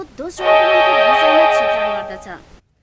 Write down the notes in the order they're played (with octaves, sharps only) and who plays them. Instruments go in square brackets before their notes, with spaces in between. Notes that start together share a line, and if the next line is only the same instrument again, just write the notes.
[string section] G#4 C#5 D#5 E5 G5 A5